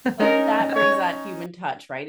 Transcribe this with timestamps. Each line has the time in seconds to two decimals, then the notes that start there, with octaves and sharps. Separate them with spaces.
0.20 C#4 D#4 A#4
0.75 C#5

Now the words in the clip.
that brings that human touch, right?